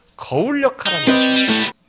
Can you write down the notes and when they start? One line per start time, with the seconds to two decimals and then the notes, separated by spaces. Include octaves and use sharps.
0.86 D#4
1.07 C4 B4 D5 D#5 G5
1.36 G3
1.48 A2 G3 A3 B3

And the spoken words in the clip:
거울 역할하는 것입니다.